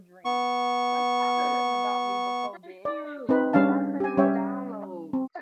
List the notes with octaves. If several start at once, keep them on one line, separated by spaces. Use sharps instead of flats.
B3 C#6
D5
C4 D#4 B4
G3 C#4 D4 F5 A5
G4 G#5
G3 C#4 C#5 E5 G5
C4